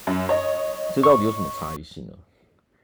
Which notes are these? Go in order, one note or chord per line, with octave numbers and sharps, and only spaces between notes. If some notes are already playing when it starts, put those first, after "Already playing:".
F#2
C#5 D#5
C#6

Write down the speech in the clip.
这到底有什么差异性呢？